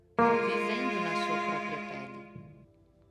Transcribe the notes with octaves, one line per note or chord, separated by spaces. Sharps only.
G#3 A#3 F4